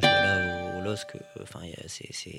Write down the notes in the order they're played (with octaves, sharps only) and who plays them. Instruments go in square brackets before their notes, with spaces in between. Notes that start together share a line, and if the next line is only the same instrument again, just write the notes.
[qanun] D5 G5